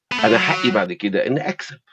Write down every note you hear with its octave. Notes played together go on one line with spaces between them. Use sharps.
B3
A3
F4
F#3